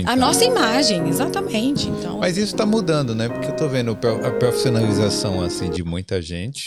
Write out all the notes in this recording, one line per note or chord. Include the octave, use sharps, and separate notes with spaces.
C#3 F#3 A#3 F#5
D#5
C#3 F#3 A#3
D#3 G#3 C4
D#3 F#3 C4
C3 F#3 C4 D#5
A#2 G#3 C4 C5
A#4
G#4
D#4
C#3 F3 G#3 C4 F4
D#4
F4
A#3 G#4